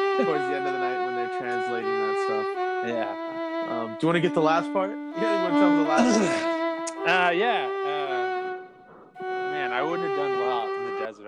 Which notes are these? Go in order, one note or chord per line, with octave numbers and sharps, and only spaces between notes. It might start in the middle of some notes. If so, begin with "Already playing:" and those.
Already playing: G4
F#4
F#4
G4
F#4
E4
D4
E4
D4
E4
G4
G4
F#4
F#4
G4
G4